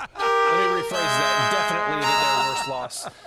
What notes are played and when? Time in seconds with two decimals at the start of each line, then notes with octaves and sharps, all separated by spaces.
0.19 G4 A#4
0.93 G#3 E5 G6
2.02 A#5 E6